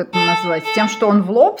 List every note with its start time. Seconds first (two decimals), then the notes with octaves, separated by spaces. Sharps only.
0.14 A4
0.64 A4